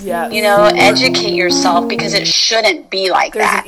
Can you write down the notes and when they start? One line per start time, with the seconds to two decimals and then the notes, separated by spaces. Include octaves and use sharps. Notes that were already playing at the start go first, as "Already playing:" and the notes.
0.08 A#3
0.32 A#3
0.56 F3
0.79 C3
1.03 F3
1.26 F3
1.50 C#4
1.74 A#3
1.98 E3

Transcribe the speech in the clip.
Yes. You know, educate yourself because it shouldn't be like There's that.